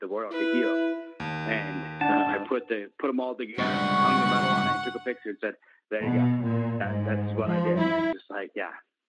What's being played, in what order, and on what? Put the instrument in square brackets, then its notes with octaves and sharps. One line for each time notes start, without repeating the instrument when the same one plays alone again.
[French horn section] E4 [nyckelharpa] B4
[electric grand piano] D#2
[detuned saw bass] D4 [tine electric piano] F#5 [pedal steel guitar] A5
[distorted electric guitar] C#2 G2 [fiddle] F#5 [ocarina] C#6
[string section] B2
A#2
G#2
F3
E4